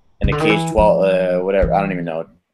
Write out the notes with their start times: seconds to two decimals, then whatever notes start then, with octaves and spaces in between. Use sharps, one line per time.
0.24 C#3
0.32 D3
0.40 D#3
0.49 E3
0.78 F3
1.62 E3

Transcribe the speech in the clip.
in a cage twelve uh, whatever I don't even know.